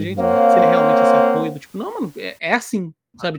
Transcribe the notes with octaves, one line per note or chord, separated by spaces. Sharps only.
A#3 C4 C5 C#5 F5 F#5